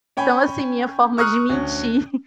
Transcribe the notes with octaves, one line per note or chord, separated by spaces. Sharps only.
C#4 C#5 G5 G#5 B5
A#5 C#6 D#6 F6 F#6
D2 C#4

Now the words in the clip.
Então, assim, minha forma de mentir,